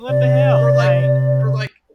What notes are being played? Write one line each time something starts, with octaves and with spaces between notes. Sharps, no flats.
C3 D5